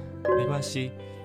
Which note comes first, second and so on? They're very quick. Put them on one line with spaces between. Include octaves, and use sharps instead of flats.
D5 F#4 C#5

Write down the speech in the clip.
没关系，